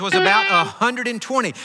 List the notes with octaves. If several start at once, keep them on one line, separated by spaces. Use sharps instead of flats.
F#4
G4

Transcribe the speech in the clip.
was about 120.